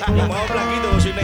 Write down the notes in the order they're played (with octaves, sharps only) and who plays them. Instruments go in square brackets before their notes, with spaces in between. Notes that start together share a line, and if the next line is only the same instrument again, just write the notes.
[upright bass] F#2 [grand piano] G#3
[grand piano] A#3
[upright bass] F2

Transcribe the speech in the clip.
Yo me hago blanquito, yo soy negrito.